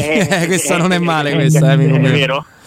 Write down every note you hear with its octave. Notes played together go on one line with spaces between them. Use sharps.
D#3